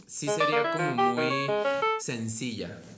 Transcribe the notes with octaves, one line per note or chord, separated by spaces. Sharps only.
G#3
D5
A#3
E4
F3
G4
D#3
C#5
G#3
C#4
A4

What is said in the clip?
sí sería como muy sencilla.